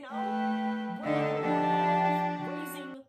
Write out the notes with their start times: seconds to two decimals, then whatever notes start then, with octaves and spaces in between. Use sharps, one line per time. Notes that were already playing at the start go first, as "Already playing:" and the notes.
0.11 A3 B4 G5
1.03 D3 D#4 A4 D#5
1.40 F3 D4 G4 A5
2.39 F#4